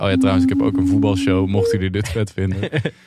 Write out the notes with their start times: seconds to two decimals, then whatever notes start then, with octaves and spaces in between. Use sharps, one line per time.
0.10 C4
0.31 C4
0.51 C#4
0.71 C#4
1.54 A#4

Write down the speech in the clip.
oh ja, trouwens, ik heb ook een voetbalshow. Mochten jullie dit vet vinden.